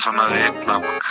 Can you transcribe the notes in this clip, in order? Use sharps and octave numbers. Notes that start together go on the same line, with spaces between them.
G#3 A5
G2 C3 F#3 G3 A#3
C#4 G#4 A4 D#5
D#4 A#5
F2 F4
G#4 A4 C#5 G5